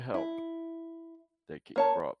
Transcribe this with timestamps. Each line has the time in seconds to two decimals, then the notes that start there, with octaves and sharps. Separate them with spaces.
0.14 E4
1.76 A#3 C#5 A5